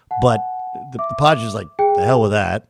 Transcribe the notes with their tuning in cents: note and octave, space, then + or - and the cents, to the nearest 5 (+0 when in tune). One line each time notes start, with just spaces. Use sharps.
F#5 +0 A5 -35
E5 +10 D6 -5
G#4 -20 G5 +15